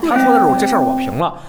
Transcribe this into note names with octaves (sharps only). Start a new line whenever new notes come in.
C4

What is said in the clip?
他说的是我这事儿我平了，